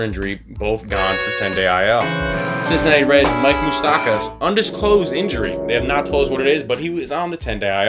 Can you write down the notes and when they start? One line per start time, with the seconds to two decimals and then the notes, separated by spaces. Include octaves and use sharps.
0.91 F#4 B4 C#5
2.02 C#3 E3 F#4 C5
2.33 B1 A2
2.65 G3 D4 G5
3.26 B3 C#4 E4 G#4 C#5 E5
3.87 A2 A3
4.60 C#2 F#2 E3 F#3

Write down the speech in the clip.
injury, both gone for 10 day IL. Cincinnati Reds, Mike Moustakas, undisclosed injury. They have not told us what it is, but he was on the 10 day